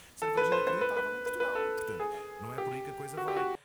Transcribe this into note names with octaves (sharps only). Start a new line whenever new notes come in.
A4
B4
C5
C5
B4
B4
B4
B4
A4
G#4
G4
F#4
G4
F#4